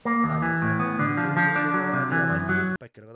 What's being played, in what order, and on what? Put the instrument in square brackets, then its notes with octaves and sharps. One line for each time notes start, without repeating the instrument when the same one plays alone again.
[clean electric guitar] A#3
D#2
E3
A2
B3
D3
F3
F3
D4
F#3
C3
E3
F#2
F#3